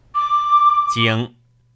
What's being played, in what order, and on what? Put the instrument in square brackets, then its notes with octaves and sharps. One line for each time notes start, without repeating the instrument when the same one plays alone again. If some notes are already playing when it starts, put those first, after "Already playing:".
[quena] D6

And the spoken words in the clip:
经